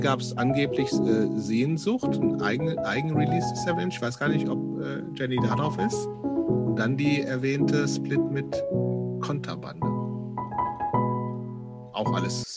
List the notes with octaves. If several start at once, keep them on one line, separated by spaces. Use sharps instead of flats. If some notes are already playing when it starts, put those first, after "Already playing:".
Already playing: B2 G#3
F#5
E5
B4
F#4
G#4
C#3 G#3 E4
F#4
E4
C#3 E3 G#3 C#4
E4
G#4
B4
E5
G#5
B2 G#3 F#5
F#5
G#5
G#5
G#5
C#3 E3 G#3
B2 G#3 B5
B5
B5
G#5
G#4
C#4
E4
B2 G#3 F#4
E4
C#4
C#3 E3 G#3 E4
E4
G#4
C#5
B2 F#3
B2 G#3 B5
B5
G#5
B5
G#5
G#5
B2 G#3 B5
B2 G#3 B5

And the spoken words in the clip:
gab es angeblich äh, Sehnsucht, ein eigen, Eigenrelease des Seven Ich weiß gar nicht, ob äh, Jenny da drauf ist. Und dann die erwähnte Split mit Konterbande. Auch alles